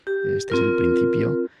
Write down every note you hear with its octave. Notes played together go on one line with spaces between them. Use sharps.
G4
C4 F4 A#4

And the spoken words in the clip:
Este es el principio